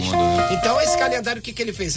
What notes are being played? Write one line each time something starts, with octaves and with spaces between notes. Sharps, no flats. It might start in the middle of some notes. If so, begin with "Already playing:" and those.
F4
D#5 F5
D#5
D#5
F4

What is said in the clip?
Segundo, né? Então, esse calendário, o que, que ele fez?